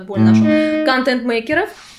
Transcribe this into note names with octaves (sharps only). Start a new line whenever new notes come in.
A2
D#4